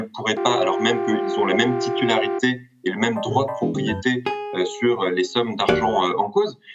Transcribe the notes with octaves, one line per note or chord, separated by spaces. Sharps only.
F4 G4
D5 D#5 G5 A5 C6
A2 C3 G#4 A4 G#5
D5 D#5 G5 A5 B5 C6
E3 G#3 B3 D4 G#4
D3 G3 A3 C4 G4
F#2 B4 A5 G6
G#4
D#2 F#4 D5 F5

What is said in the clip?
le pourrait pas, alors même qu'ils ont la même titularité et le même droit de propriété sur les sommes d'argent en cause.